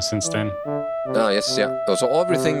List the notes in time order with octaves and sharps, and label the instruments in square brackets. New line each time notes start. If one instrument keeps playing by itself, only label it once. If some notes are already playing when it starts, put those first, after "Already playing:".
Already playing: [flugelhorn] E5
[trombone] E3 [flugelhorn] D5
[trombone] D3 [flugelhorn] E5
[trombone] C3 [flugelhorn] D5
[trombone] C3 [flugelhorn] E5
[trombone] C3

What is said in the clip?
since then. Ah, yes, yeah. So everything